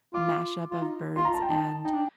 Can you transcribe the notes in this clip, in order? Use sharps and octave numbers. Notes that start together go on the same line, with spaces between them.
F4 D6
F4
D#4
F4 C6
A#5
A5
G5
D#4 A5
D#4 G5
D4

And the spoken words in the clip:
mashup of birds and